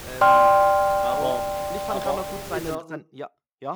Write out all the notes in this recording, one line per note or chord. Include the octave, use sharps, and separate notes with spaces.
D5 G5 C6 F6